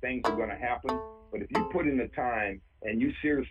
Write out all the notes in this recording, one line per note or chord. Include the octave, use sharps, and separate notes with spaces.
D3 D#3 E4
A3
C4 G#4 A4